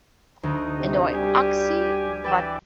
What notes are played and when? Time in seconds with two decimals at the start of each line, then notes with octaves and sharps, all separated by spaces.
0.43 D2 D#4
0.78 C3
1.13 G3 G4 G#5
2.24 E3 B4 D5 G5 E7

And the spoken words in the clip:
En daai aksie wat